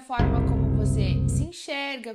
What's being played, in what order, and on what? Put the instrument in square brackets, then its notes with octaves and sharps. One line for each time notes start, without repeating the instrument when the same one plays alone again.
[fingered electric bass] F#1 C2 C3